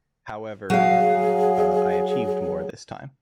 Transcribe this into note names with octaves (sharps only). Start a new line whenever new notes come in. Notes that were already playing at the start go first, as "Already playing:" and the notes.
F#3 G#4 F5